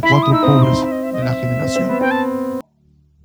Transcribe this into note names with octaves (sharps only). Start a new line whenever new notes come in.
E4 B5
C6
D#6
D#4 E6
C4 D#6
C6
E5
D#5
E5
D#5
E5
C4
C4
B3
C4 G5
A5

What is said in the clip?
a cuatro pobres en la generación.